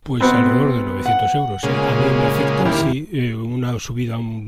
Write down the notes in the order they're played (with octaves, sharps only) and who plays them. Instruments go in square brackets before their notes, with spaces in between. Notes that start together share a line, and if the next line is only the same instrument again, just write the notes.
[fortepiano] B2 B3 C4
F#5
[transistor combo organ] A#2 C#3 G#3
[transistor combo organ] D#2 G3 A#3 [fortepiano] E4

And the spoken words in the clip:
Pues alrededor de 900 euros. ¿eh? A mí me afecta, sí, eh, una subida